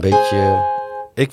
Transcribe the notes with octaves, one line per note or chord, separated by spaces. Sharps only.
G#4 C5 G#5